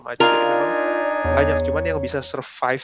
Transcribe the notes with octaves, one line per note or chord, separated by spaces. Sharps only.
D4 D#4 F4 A#4 D5 F5 G#5
E2 C#5